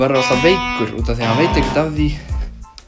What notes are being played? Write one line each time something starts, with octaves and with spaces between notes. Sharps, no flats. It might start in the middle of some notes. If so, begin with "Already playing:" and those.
B3
C#2 C3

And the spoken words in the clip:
verður alltaf veikur út af því að hann veit ekkert af því.